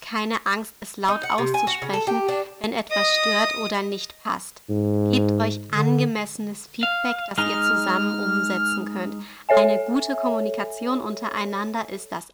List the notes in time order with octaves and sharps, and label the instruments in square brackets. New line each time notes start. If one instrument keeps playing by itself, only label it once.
[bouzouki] D#4
F#5
C3
G#5
F#4
C#3
A4
G4
D4
[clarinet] D#5 [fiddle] D#6
[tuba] G#2
[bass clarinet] D3
[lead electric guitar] F5
[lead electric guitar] G#3 D#4 [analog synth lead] F6
[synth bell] A4 C#5 E5 G#5